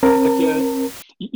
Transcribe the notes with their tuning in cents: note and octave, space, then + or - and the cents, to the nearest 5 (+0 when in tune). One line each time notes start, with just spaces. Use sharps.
C4 +40 A#4 +15 A5 +35